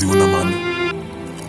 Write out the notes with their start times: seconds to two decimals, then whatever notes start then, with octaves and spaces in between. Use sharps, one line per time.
0.09 G4
0.44 F4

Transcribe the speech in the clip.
de una mano.